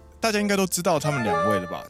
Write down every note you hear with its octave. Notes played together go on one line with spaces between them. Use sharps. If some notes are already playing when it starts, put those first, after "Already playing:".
D#5
F5
A5
G#4
D5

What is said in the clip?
大家应该都知道他们两位了吧？